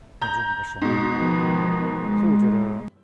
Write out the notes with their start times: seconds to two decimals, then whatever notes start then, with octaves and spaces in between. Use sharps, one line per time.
0.22 A#5 G6
0.81 G#2 B2
1.14 D#3 F3 B3
1.97 G#3